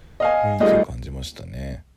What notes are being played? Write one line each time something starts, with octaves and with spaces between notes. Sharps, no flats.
D#5 F5 G#5
G3 A3 D#4 F4 G#4 D#5